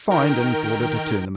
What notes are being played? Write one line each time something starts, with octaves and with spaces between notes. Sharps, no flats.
D#3 A#4 G5